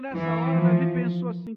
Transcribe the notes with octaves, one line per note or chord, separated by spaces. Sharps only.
E3
F3